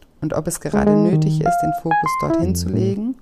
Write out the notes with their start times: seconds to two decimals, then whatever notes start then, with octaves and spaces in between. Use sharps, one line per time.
0.73 G#3
0.86 G#3
1.13 D#3
1.46 F5
1.91 G#5
2.06 C6
2.30 E4
2.43 F2
2.73 A2